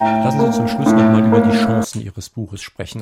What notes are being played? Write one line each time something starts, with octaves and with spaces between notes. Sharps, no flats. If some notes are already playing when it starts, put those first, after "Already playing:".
Already playing: A2 G5 A#5
A#3
A2
A#3